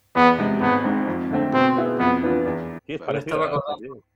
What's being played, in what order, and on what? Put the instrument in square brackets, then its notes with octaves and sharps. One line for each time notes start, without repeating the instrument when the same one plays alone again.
[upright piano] E2 [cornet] B3
[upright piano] C3 G#3
[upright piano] G#1 [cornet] B3
[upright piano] G#2 G#3 C4
F2
D3 A3 C4
[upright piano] B2 [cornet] C4
[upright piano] B3 E4 G#4
[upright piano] F2 [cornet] B3
[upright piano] E3 B3 D4 F4
E2